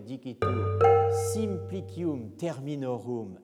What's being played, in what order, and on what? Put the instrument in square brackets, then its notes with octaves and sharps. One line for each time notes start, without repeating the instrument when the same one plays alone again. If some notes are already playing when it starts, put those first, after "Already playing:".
[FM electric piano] G2 [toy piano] A4
[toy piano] A#4 G5